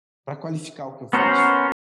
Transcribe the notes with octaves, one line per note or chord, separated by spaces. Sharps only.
B3 C#4 F#4 A#4 C5